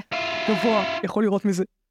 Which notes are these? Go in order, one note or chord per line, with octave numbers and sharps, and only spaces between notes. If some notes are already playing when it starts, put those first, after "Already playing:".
E4 F4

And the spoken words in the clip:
גבוה, יכול לראות מזה.